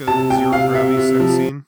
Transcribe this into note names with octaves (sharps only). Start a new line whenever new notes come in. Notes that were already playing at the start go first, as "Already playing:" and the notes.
C3 A5
C3 G5
C3 F5
C3 E5
C3
F3